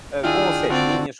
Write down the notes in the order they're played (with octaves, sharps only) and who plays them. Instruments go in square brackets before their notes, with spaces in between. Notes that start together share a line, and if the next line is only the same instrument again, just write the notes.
[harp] D#3 E4 F4 [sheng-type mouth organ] D4 G5 F6 [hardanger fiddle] G#4
[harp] D3 F4 [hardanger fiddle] C4 D5 [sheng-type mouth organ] F#4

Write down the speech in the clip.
uh, com setinhas,